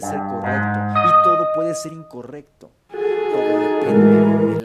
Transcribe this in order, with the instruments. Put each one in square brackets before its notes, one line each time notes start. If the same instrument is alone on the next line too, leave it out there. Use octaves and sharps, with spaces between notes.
[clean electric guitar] G2
G#2
D#5
[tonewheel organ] F#4 A4 [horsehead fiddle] G#4
[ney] D#4
[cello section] A2 E3 G#3 [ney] A#4